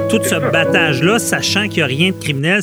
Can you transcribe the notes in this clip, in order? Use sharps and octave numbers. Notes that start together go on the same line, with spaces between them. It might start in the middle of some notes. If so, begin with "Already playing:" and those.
Already playing: G#2 E3 C#5
D5
C#5
F#2 E3 B4
G#2 E3